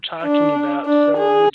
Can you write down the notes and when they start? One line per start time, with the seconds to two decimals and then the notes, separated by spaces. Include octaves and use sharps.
0.23 D4
0.86 D4
1.18 G#4